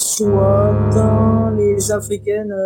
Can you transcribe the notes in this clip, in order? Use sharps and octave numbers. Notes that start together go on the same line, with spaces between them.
D2 G#2